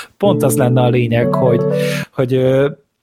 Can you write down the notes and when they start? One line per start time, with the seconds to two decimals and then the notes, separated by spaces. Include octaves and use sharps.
0.24 B2 A3 D4 A4
1.22 D3 F#3 B3 A4 C#5
1.34 C#5 E5
1.46 A4 C#5
1.59 A4 C#5
1.70 B4 D5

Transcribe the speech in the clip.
Pont az lenne a lényeg, hogy, hogy ö,